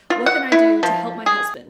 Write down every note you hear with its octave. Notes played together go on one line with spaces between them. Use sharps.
F4
F#5
E4
F3
G#4